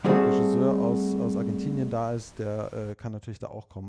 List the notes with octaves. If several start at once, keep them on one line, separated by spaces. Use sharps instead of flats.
G3 A3 C4 F#4 G#4 A4